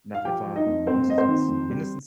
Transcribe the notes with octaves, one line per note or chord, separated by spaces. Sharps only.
F5
F3 G4 G5
F3
D#4 D#5
F2
G2 C4 C5
A#3 D#5
C4 C5
D#3
F2
G3